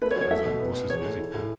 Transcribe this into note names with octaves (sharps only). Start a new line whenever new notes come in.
A3 B4
C#5
F#3
C#5
A3 E5
B2
B3
B3
E2 C#5
A3
E4
A2